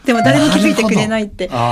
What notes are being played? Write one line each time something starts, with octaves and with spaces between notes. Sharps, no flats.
F5
E5
D#5
D#5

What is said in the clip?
でも誰も気づいてくれないって。